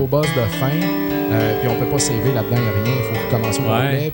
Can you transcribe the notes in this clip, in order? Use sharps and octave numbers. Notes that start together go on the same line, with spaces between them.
E3
D4
G3
D3
D3
A#3
G3
C#4
A2
A#3
G3
C#4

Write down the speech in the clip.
au boss de fin. Euh, puis on peut pas saver là-dedans, y a rien, il faut recommencer au Ouais. complet.